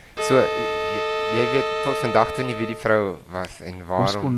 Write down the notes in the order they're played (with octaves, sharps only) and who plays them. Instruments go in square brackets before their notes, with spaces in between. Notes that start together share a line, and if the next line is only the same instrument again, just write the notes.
[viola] A4 D#5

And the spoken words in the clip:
So jy, jy weet tot vandag toe nie wie die vrou was en Ons kon waarom